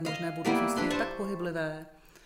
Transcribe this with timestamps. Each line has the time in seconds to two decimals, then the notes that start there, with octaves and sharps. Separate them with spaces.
0.05 D#5 F5
0.45 G3 A#3 B3 E4
0.76 D4 B4 C6
0.90 C5 A5 C#6